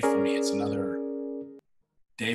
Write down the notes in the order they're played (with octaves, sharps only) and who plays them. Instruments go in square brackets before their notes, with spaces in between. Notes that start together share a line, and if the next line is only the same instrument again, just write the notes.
[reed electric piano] C#4 G#4 A#4 D5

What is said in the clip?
for me. It's another day